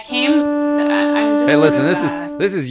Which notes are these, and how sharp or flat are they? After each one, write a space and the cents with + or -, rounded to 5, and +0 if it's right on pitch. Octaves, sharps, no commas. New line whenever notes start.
D4 -5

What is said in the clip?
came. I'm just. Hey, listen. Of, this uh, is this is